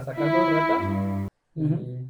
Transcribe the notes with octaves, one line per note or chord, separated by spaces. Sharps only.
E4
G2